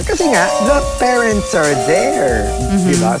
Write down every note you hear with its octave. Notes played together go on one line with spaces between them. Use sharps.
D5 D#5 F#5 A5 B5
D4 C#5 C#6
C5 C#6 C#7
G4 D#5 F5 F#5 E6